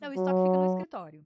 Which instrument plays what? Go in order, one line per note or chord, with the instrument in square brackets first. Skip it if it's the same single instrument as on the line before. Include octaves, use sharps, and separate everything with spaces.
[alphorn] F#3